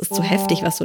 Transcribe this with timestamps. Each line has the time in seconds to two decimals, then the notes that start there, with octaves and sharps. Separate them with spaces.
0.11 G3 A5